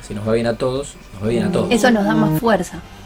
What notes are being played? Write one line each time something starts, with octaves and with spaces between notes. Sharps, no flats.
F3 G3
G#3
D#3 D#4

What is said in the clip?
Si nos va bien a todos, nos va bien a todos. Eso nos da más fuerza